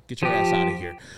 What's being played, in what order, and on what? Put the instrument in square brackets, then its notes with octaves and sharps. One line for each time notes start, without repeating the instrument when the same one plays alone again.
[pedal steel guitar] F3 G4